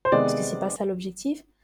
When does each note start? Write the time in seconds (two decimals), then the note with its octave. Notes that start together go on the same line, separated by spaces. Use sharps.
0.05 C5
0.12 C3 D#3 G#3 B3 D5